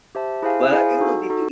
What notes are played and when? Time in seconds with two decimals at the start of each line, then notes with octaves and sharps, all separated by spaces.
0.15 G4 C5 E5 A5
0.42 E4 G#4 C5 F5 G#5
0.72 E4 G#4 C5 F5 G#5
1.00 D#4 F#4 A4
1.30 D#4 F#4 A4